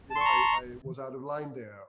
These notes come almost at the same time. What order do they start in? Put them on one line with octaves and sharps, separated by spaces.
A5 C6 C#6 A#5